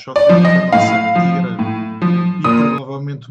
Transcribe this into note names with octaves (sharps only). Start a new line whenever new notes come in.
D5
F3
D#5
A2 F5
F3
A2
F3
A#2 D#6